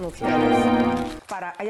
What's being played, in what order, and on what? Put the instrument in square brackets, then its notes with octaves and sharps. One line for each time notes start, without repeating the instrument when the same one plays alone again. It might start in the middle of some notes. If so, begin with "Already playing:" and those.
[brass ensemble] A#2 B3 [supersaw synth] A#3 D#4 F4 [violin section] G5